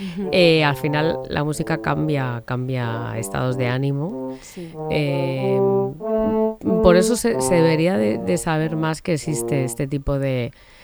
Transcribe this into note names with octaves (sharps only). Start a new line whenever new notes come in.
D3
C3
A2
G2
G2
G2
C3
D#3
F3
G3
A3
A3
C3
A#2
A2
A#2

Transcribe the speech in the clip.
eh, al final la música cambia, cambia estados de ánimo. sí, eh, m- por eso se, se debería de, de saber más que existe este tipo de,